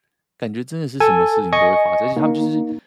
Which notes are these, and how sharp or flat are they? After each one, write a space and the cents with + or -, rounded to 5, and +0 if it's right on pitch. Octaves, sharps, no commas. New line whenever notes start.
A4 +5 G#5 +0
D#5 +0 G#5 +5 C#6 +0
A#3 +15 D#4 +0